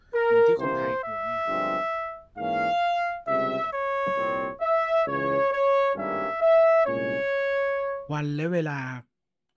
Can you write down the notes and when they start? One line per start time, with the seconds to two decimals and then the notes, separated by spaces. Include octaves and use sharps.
0.13 A#4
0.57 C2 C3 E3 A#3 C5
1.02 E5
1.47 G1 G2 F3 G#3 C4
2.36 G#2 E3 A#3 C#4 F5
3.27 C#2 C3 G3 C4 E5
3.71 C#5
4.16 C2 A#2 G3 C4
4.61 E5
5.06 C#2 C#3 E3 C#5
5.50 C#5
5.95 G#1 G2 G3 A#3 C#4 E5
6.41 E5
6.85 C2 A#2 G#3 C#4 C#5